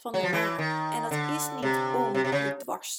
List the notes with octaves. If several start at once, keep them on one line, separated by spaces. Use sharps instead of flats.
F#3
F3
E3
D#3
D3
C3
C3
C3
C#3